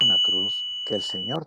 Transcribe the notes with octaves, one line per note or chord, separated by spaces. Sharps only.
F#7